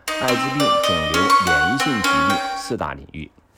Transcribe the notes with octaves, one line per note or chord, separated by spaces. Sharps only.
D#4
C4
D5
D#5
C#4
C#6
F#5
C4
C#4
G5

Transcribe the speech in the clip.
艾滋病、肿瘤、免疫性疾病四大领域。